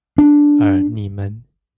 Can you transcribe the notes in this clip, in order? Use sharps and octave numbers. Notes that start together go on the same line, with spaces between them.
D4